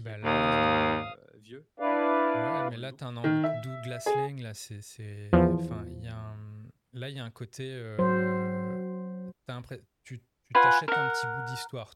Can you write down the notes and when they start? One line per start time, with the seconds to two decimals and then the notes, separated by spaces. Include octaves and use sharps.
0.25 D#2 F5 D#6
1.80 D4 E4 B4 D5 F5
3.24 D#3
3.44 E5
4.06 G#4
5.33 E2 F3
7.99 F#3 C5
10.55 F4 B4 F#5 G#5
10.88 A#4 F#5